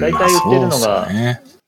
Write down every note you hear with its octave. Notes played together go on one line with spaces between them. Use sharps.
C#6
C6
A5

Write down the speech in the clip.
大体売ってるのがね